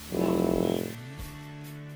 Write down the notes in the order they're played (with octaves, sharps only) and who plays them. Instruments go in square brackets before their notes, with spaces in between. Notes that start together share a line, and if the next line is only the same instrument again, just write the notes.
[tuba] F1 [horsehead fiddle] F#3 E4